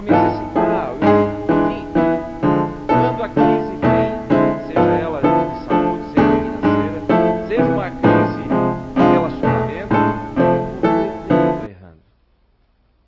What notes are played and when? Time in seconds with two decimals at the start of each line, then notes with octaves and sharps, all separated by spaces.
0.09 G#2 E3 B3 F4 A4
0.56 F3 A3 E4 G#4
1.02 G#2 G#3 D4 G#4
1.49 E3 G#3 D4
1.95 E3 B3 E4
2.43 D3 F3 G#3
2.89 B2 B3 E4 A4
3.36 D3 A3 D4 F4
3.82 E2 B2 A3 E4
4.30 D3 G#3 C4 E4
4.76 G#2 F3 B3 F4 A4
5.23 D3 F3 B3 E4 A4
5.70 F3 A3 D4 A4
6.17 E2 D3 A3 D4 G#4
6.63 G#2 G#3 D4
7.09 F3 A3 E4 A4
7.57 C3 E3 B3
8.03 A2 F3 G#3 B3 D4
8.50 C3 F3 G#3
8.96 C3 F3 G#3 D4 F4
9.43 E2 B2 A3
9.91 A2 G#3 D4 A4
10.36 C3 F3 A3 C4
10.83 E3 A3 E4 A4
11.30 D3 F3 B3 E4